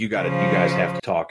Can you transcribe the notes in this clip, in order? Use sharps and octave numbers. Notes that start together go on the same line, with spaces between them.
C#3 F3